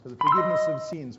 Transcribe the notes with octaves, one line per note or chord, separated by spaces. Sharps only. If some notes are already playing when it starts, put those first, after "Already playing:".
B5
C6
E6
D#5